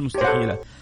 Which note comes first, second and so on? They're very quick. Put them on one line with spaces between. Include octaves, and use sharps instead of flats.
G4 C#5 C5 F#5 A4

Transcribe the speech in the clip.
مستحيلة.